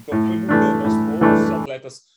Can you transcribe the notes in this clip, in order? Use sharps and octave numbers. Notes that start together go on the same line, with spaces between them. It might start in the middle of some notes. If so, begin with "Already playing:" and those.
A2
E3 A3 D4
A2
E3 A3 D4